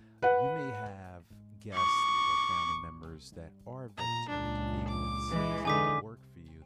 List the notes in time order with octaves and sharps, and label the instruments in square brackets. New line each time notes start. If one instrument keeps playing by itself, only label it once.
[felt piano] B4 F#5
[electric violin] C#6 D6
[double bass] A#2 [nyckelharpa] A#5
[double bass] C#2 A#2 [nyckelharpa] D4
[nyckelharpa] D6
[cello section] E3 G#3
[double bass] D3 [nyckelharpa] D#4 [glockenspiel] G#5 D6 B6